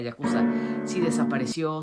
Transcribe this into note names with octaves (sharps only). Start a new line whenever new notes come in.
D3 F#3 A3 A#3
A#3